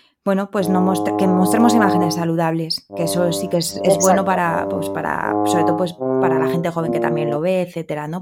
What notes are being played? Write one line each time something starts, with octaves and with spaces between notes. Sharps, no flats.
G#2
G2
G2
G2
G#2
C3
A#2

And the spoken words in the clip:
bueno, pues no que mostremos imágenes saludables, que eso sí que es, bueno para, pues para, sobre todo pues para la gente joven que también lo ve, etcétera, ¿no?